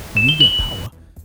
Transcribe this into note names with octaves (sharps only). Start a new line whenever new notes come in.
E7
G7
F#7